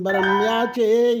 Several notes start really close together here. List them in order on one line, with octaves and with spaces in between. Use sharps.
A6 F#5 A#5 G6 B5